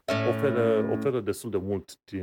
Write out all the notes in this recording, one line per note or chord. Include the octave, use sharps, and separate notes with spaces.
A2 C#4 E5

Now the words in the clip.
oferă, oferă destul de mult